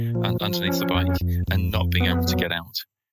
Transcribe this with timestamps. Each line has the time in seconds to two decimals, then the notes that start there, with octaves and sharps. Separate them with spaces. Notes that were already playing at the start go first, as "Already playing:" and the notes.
Already playing: A#2
0.15 F3
0.41 F3
0.67 C#4
0.95 F2
1.21 F2
1.48 F2
1.74 F2
2.01 B3
2.28 F#3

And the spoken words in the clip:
and underneath the bike and not being able to get out.